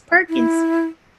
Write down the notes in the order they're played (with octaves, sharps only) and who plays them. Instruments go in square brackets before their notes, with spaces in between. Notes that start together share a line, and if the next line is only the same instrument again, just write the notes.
[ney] E4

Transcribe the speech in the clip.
Perkins.